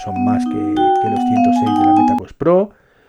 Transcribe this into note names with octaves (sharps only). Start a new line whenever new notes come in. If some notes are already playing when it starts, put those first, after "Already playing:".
Already playing: F#5
B3
D#4
F#4 G5
G5
B3
F#5
B3 F5
G#5
D#4 F#5
G5
B3 G#5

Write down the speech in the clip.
son más que, que los 106 de la MetaQuest Pro,